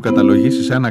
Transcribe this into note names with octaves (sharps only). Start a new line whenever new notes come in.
B3 C4 E4 C5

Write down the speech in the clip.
καταλογίσεις ένα